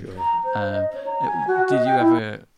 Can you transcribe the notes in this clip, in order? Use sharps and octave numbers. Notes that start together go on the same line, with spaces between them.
A#5
C5
D#5
C#5
A#5
G#5
F#4
D#5
G5
E4